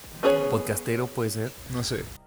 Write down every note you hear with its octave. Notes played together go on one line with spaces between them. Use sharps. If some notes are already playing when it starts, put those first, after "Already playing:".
B3 C#4 G#4 A#4 C#5